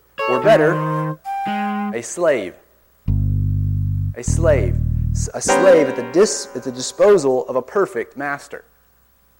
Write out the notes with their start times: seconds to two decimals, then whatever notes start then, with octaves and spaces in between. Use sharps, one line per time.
0.19 A4 C#5
0.44 D#3
0.66 C5
1.25 G5
1.48 G#3
3.08 G1
4.28 D#1
5.48 G3 B3 C#4 C5 G5 A#5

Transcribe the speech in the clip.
or better, a slave. A slave. A slave at the, dis, at the disposal of a perfect master,